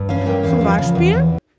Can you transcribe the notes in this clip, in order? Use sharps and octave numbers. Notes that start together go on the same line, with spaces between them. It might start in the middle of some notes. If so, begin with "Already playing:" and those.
Already playing: G2
C#4 F5
A#3 G5
E2 F5
F3
C#3
E2
E2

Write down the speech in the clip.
Zum Beispiel,